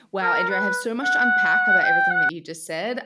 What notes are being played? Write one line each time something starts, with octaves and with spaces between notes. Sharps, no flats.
A#4
B4
F#5
G5
F#5